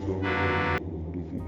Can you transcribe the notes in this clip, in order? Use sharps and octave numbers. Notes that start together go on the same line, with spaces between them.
D3 F#3 A#3 D4 B4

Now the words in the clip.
do, do